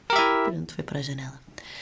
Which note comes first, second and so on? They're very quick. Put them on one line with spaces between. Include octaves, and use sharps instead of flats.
A#4 G4 E5 E4